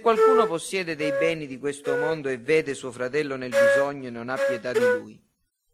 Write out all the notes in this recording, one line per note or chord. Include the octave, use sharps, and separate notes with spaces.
A4
C#5
B4
C#5
C#5
A4
B4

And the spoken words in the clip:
qualcuno possiede dei beni di questo mondo e vede suo fratello nel bisogno e non ha pietà di lui,